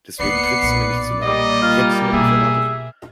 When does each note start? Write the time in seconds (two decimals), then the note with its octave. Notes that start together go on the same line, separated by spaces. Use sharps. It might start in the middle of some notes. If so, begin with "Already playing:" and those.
0.20 D2 A#3 B3 B4 D5 C7 C#7
0.62 B1 A#2
1.22 G3 A#3 D#5
1.62 F4
2.13 B2 F4 G#4 E5